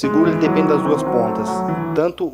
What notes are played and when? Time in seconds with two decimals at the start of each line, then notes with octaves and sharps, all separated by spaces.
0.04 G#3
0.25 E3
0.45 F#3
0.66 D#3
0.85 C4
1.07 F#3
1.26 A3
1.48 F#3
1.68 E3